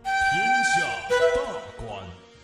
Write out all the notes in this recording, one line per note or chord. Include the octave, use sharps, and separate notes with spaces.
G5
B4
E5